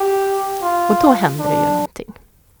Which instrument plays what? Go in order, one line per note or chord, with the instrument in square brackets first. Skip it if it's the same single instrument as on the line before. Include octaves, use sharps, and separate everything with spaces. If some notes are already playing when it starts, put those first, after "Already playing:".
Already playing: [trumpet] G4
F4
D4